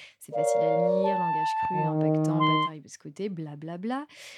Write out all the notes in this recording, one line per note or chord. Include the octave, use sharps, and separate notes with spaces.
A#4 C#5 D5 F5
A5
D#3
C6